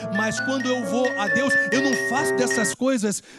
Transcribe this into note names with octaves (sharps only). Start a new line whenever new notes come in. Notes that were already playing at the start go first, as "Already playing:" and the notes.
Already playing: A#2 A3
A6
C4 F#6
A#6
C#4
A#6
C#4 A6
A6
C3 A#6
A#6
C3 A#6
A#6